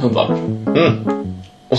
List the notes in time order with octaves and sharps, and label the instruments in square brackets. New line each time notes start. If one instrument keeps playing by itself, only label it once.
[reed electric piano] A2
E3 B3 E4 A4
A2
G#3 C#4 G#4
A2
G#3 C#4 G#4
F#2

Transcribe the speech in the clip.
hundvalp. Mm. Och